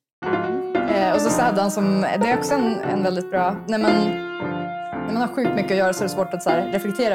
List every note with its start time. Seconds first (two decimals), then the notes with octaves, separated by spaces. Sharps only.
0.22 G#2 F3 F#4
0.33 F4
0.44 F#4
0.75 C2 B2 F4
0.88 E4
1.01 D#4
1.14 D4
1.26 D#2 D3 F3 D#4
1.79 G#2 E3
2.21 A#4
2.31 F2 D3 F3 A4
2.49 A4
2.59 F#4
2.66 G4
2.83 G2 D3 F3 F#4
3.35 C#2 C#3 F3
3.81 E4
3.88 D2 C#3 F3 F4
4.40 G2 D3 F3
4.92 D2 C3 F3
5.44 E2 C3 D#3 F4
5.96 G2 D3 F3
6.49 E2 B2 F4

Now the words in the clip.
Mm. Eh, och så, så hade han som, det är också en, en väldigt bra, när man, när man har sjukt mycket att göra så är det svårt att så här, reflektera